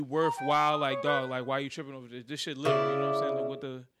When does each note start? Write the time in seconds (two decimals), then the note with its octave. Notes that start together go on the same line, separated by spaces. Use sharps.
0.22 A#5
0.36 G5
0.58 G#5
0.71 D#6
0.88 C#5
1.05 B4
2.65 C#3 E4 D5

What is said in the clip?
worthwhile like dog like why are you tripping over this? This shit little you know what I'm saying? Like what the